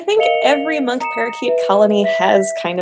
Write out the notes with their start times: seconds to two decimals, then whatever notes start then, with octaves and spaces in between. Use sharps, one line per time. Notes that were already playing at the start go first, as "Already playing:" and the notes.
0.18 A#4 D#5 F5 C#7 F7 G7
1.00 A#5 D#6 C#7 E7
1.44 B4 E5
2.04 E5 B6